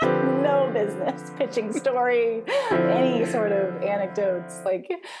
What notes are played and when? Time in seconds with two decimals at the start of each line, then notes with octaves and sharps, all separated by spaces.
0.02 D3 F3 C4 G4 B4
2.71 D3 F3 C4 E4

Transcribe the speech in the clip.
no business pitching story, any sort of anecdotes. Like,